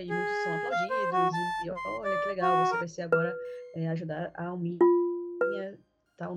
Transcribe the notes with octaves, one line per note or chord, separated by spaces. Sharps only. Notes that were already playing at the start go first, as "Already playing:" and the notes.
G#4
F5
C5
F#4
A5
C6
D5
F#4
A#4
B4
F4
B4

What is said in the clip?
e muitos são aplaudidos e, e olha que legal, você vai ser agora é, ajudar a Alminha tal